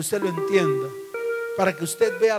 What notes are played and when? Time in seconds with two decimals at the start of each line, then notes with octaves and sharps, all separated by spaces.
0.22 E4
0.37 G4
0.53 G4
1.14 A#4
2.01 A#4
2.06 B4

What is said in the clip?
usted lo entienda, para que usted vea